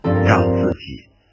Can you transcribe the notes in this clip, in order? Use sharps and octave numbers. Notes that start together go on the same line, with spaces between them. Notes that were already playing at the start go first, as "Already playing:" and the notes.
G2 F3 C4 A4
A#4
C5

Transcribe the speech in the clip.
让自己